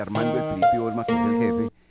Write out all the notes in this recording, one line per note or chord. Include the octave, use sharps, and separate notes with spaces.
D#3
F5
A#3